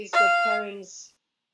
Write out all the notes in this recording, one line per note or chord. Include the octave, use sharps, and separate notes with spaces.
F5